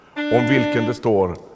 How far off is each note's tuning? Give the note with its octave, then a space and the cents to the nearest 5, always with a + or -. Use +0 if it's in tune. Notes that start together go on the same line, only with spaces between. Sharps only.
D4 +15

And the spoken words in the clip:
om vilken det står